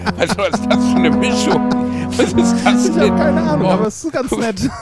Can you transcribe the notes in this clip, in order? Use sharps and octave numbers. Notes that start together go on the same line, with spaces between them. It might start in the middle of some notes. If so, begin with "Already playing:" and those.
Already playing: F2
F2 G#3 B3
F#2
F#3 A#3
G#3 B3
F2 F#3 A#3
D#3 F#3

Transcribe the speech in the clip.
Was ist das für eine Mischung? Was ist das Ich habe keine Ahnung, Oh. aber es ist ganz nett.